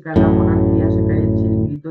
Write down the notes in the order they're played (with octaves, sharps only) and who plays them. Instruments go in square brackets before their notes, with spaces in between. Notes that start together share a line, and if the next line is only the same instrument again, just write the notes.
[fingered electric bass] A1 F#2 A2